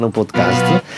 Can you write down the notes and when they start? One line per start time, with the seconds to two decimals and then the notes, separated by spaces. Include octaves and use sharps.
0.34 B2 F#3 B3 F4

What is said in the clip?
num podcast,